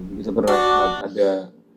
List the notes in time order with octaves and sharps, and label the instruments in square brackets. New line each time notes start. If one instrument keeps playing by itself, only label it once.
[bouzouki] D4 [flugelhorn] F#4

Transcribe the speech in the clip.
kita pernah ada,